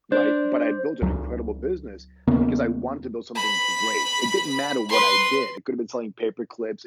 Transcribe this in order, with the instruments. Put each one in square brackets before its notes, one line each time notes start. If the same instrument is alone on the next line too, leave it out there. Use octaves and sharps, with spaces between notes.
[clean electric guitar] D4 [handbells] C5
[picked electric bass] C#2 F#3
E2 C#3 A#3 B3
[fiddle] B5
B4 C6